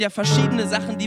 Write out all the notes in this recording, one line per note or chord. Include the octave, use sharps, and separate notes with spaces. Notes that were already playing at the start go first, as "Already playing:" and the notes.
D3
G#2
F#2